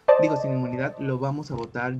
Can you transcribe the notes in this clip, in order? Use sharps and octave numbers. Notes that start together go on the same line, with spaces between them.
C5 D5 D#5 A5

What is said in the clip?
digo sin inmunidad, lo vamos a votar.